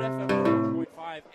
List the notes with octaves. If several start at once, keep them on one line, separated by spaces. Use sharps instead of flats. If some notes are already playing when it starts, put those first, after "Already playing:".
Already playing: C3
G2
A2